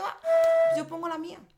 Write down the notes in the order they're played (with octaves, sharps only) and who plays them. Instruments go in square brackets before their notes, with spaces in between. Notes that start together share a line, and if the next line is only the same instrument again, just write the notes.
[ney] E5